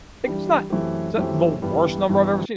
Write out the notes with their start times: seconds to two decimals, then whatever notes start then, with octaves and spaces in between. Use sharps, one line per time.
0.24 E3 G3 D4 G4
0.70 F#2 E3 A3 C4 G4
1.17 F#2 E3 A3 C4 G4
1.62 G2 E3 G3 B3
2.09 G2 E3 G3 B3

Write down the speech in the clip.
Like, it's not, it's not the worst number I've ever seen.